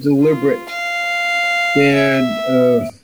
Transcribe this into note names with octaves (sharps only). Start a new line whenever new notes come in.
F4
F5
E5